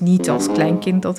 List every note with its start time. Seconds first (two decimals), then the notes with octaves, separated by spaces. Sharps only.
0.19 F2
0.29 B2
0.38 G2
0.48 G#2